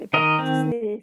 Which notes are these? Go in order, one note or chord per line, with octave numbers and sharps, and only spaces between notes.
D#3 A#4 D#5
C4